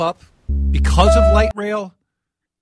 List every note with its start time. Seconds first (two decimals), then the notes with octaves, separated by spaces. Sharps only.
0.49 C#2
1.07 E5